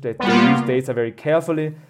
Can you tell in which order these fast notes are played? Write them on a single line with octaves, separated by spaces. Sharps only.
B3 G3 F4 A#3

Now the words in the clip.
They, they use data very carefully.